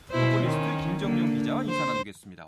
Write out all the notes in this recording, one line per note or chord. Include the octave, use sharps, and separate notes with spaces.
B2 E4 C5
D#3 C#4
D3 A#3
C5